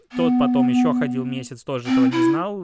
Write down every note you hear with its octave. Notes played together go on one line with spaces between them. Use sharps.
B3
C4
E4